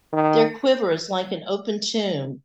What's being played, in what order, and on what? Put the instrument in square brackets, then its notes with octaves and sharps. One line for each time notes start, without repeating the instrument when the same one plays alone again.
[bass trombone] D#3